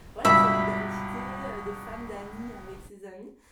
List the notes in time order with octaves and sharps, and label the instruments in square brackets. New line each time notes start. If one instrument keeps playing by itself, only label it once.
[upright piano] C#2 G2 B2 [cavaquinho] E5 B5